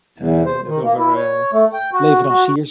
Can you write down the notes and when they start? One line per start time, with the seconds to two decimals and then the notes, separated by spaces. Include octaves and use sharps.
0.18 E2
0.45 C5
0.68 D#3
0.84 A#3
0.98 E4
1.16 C#5
1.53 A3
1.73 G5
1.93 F#4
2.28 F#4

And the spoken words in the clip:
we hebben het over leveranciers.